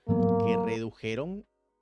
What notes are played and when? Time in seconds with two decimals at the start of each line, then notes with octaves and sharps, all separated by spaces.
0.08 G#2 F#3 A#3 B3